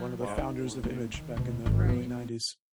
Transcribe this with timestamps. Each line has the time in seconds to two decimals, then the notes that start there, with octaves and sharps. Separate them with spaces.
0.38 D#4
0.83 A#3
1.14 D#3
1.37 D2 B2
1.66 G#1 D#3
1.89 B3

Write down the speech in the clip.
One of the Wow. founders of Image back in the early nineties.